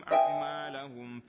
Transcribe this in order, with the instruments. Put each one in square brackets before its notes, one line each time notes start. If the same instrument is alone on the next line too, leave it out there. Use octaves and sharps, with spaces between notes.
[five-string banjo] D#5 E5 G5 G#5